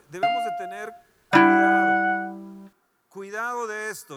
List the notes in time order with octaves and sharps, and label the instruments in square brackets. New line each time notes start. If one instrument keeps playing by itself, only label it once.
[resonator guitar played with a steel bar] F5
[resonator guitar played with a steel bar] G3 E4 [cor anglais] F#5